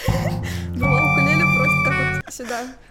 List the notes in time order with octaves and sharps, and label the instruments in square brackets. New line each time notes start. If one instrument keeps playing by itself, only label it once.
[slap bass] G#1 A#2 F3
F2
[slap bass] F#1 D3 F#3 [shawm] D6
[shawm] F#4